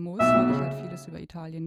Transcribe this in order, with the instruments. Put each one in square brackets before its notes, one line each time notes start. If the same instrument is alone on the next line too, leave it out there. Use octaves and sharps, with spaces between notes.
[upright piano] B1 B2 [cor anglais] E5
[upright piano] B1 B2
C#3